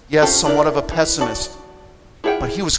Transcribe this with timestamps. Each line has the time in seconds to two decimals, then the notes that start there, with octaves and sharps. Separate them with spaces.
0.22 C4 C#4 F4 G4 A4
0.45 D4 E4 A#4 D5
0.91 E3
1.21 F#4 D5 A5
2.24 E4 F4 G#4 F#5 G5